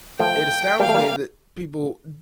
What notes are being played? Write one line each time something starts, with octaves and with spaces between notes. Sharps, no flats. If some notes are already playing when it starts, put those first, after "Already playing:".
F3 A3 G5
G3 A#3 F5
A3
G3 A#3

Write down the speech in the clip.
it astounds me that people